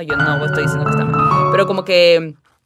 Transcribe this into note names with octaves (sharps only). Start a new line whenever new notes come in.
F6
D3 F#6
F#3
F6
D3
A3 E6
D3
E6
D#6
F#3 C#6